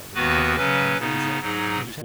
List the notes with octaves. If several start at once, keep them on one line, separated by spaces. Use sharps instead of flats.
D#2 D#3 B3 F#4 B4
C#3 F#3 C#4 B4
C#3 B3 D#4
G#2 F#3 D#4 G#4